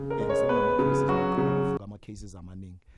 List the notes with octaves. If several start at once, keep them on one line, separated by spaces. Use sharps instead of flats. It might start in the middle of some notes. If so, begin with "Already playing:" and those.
Already playing: C#3
A#4
G#3
C#5
B3 B4
C#3
F#3 F#4
C#3